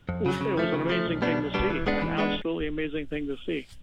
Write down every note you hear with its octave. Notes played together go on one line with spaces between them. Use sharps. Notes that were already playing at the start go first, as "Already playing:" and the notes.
F2
C#3 F#3
C#3
F3 A3
C#3
F3 A3
B1
B2 G3 B3 D4
B1
B2 G3 B3 D4
E3
G#3 B3 D4
E3
G#3 B3 D4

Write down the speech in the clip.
It was an amazing thing to see, an absolutely amazing thing to see.